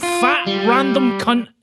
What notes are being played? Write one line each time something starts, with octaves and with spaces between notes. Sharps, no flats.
F4
G3